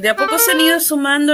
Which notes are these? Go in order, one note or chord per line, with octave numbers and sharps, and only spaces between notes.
G4
A4
A#4
C5
C5